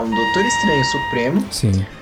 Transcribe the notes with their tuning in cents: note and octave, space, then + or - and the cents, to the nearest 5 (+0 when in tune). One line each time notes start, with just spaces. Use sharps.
A#5 +15